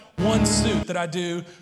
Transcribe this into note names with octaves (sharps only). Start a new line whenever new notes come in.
D2 A2 G#3